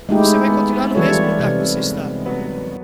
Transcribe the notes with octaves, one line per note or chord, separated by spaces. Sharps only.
G#3 A3 D#4 E4 G4
E3 G3 F4 A4 C#5
C3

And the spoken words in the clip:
você vai continuar no mesmo lugar que você está.